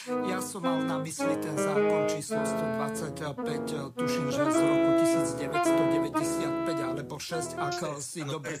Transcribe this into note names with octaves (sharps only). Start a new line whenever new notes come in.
G#2 D#3 B3
G#2 D#3 C4
G#2 D#3 C#4
G3
G#2 D#3 G#3
F2 C#3 E3 A3
F2 C#3 E3
B3
F2 C#3 E3 A#3
F2 C#3 E3 B3
C#4
D4
D#4
D2 C#3 E3 E4
D2 C#3 E3
F4
D2 C#3 E3 E4
D#4
D2 C#3 E3 E4
E2 B2
E2 B2 F4
E4
F4